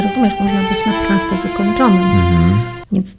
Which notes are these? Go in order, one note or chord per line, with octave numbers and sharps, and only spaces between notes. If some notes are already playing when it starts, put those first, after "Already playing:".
Already playing: G4
A4
E4
F4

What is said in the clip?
rozumiesz, można być naprawdę wykończonym. Mhm. Więc